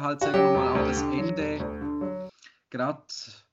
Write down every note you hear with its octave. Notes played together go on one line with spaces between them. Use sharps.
F#4
F#3 G4
E1
D2
D3
F#3
E1
D2
D3
F#3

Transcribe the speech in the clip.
halt, sagen wir mal, auch das Ende gerade